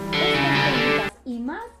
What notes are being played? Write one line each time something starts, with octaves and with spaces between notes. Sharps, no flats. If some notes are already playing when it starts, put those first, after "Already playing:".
Already playing: E3 G3
D3 D4
C#3
D3 G3
D3